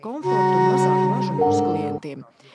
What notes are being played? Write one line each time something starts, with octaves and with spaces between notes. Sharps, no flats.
C#3 G3 F#4 A#5
G#2 D4 A4 A#4 F#5